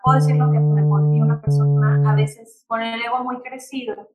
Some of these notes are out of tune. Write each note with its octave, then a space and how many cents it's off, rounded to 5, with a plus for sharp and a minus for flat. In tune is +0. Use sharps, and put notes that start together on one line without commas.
D3 +25
D3 -45